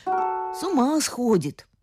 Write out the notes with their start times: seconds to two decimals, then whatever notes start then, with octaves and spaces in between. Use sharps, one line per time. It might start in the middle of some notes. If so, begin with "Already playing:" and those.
0.06 F#4
0.12 A#4
0.18 A4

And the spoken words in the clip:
«С ума сходит»,—